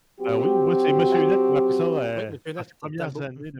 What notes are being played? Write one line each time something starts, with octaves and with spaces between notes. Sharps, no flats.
F#3 C4 F#4 G4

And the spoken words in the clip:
Ah oui, moi c'est Monsieur Net qui m'a appris ça euh, les premières années de